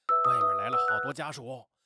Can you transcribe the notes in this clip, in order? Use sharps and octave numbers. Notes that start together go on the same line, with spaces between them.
B4 E5 E6
D#6
B4 E5 D#6
B4 F#5 E6
F#6